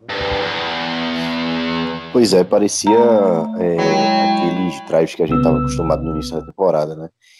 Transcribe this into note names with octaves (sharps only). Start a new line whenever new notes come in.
D2 G2
E2
A3 A#5
F#3 G#3 E4 G5
C2 C#3 B3 E6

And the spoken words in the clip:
Né? Pois é, parecia é, aqueles drives que a gente estava acostumado no início da temporada, né?